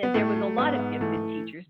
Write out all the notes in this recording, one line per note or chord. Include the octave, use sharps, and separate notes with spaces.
B3
A2 A3
F#3
G#2 B3
G#2
E3 A3
E3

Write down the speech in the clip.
and there was a lot of gifted teachers